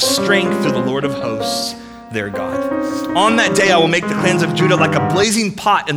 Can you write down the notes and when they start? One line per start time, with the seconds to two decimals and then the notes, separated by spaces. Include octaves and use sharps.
0.02 C4
0.07 C#4
0.17 G3
0.26 F3
0.46 G#3
0.65 C4
1.02 C#4
1.21 C#4
1.40 A#3
2.34 C4
2.53 C#4
2.71 D#4
2.90 C#4
3.09 D#4
3.28 C#4
3.46 G3
3.65 F3
4.03 G#3
4.17 D#3
4.21 F3
4.41 F3
4.59 D#3
4.78 G2
4.97 G#2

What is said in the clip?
strength through the Lord of hosts their God. On that day, I will make the clans of Judah like a blazing pot in